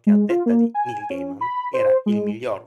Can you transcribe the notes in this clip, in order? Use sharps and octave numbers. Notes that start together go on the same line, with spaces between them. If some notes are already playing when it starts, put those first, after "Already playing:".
G#3
F4
A#3
G#5
C#4
B5
C5
G#3